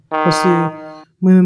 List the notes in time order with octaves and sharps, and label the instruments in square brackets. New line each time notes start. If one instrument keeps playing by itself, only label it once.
[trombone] D#3